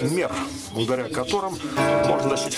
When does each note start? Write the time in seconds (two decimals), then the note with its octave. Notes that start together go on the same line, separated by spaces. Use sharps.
1.77 C#3 G3 A3 E4